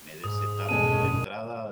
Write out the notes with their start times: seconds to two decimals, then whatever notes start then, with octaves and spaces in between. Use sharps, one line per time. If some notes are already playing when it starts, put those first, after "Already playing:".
0.24 G#2 D#6
0.69 E1 B2 G#3 C#4 F#4 A4 D#7
0.93 F#1